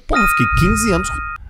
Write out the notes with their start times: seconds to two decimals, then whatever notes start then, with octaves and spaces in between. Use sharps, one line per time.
0.13 D#6 F6 A#6 D#7